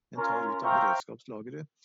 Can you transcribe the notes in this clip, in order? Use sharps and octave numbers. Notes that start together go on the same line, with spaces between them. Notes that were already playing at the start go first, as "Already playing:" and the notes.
C#4 F4 A#4
C5 E5 F5 G5 A#5 C#6